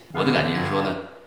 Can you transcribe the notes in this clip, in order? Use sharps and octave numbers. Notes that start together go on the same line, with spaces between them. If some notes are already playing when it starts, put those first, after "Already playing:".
D3 B3 F5
G2 G#6 A6